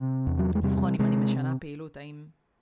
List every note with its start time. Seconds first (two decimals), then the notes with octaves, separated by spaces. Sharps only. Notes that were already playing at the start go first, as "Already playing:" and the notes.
Already playing: C3
0.27 E2
0.39 F#3
0.55 G#3
0.63 C3 G3
0.99 C3 G#3